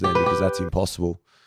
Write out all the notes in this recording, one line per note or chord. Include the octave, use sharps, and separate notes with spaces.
G4
B4
G4